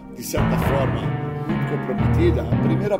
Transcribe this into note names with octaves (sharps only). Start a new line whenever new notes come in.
D1 A1 E3 A3
B1 F#2 D3 D#3
D3
C#3 G#3
D#2 A#2 D3
C3 G3 A#3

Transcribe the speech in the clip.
de certa forma muito comprometida, a primeira